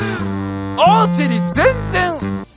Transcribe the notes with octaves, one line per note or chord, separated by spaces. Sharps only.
A2
G2
F3
G#1
G2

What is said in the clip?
アーチェリー全然